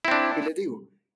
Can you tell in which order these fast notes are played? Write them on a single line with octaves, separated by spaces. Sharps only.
E4 C4 D4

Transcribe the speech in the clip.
Y les digo,